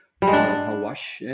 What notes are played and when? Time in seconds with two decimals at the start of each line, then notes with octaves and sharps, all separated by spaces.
0.22 G3
0.27 G#3
0.33 D4